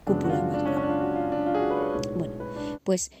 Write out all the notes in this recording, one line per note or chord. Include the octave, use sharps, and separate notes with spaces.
F#2 C#3 G#3 B3 D4
F#4
F4
D4
C#4
C#4
D4
F4
F#4
F4
D4
F4
G#4
F#4
B4
C#5
B4
B1 A2 G#3 C#5
B4
D4